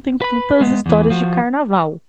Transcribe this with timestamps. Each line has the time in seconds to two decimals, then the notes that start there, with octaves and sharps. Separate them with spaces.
0.22 B4 B5
0.61 G#3 B3
0.86 E2 E3
1.10 F3 F#4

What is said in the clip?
tenho tantas histórias de carnaval,